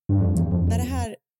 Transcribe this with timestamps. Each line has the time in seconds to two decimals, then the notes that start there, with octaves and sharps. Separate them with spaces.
0.09 G2
0.20 F2
0.36 E2
0.52 F2
0.67 F2